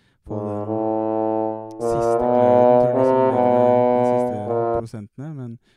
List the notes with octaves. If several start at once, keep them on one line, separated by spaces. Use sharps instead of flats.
G#2
A2
A#2
B2
C3
B2
A#2